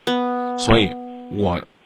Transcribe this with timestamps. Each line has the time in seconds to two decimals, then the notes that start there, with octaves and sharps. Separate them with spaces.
0.07 B3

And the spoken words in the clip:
所以，我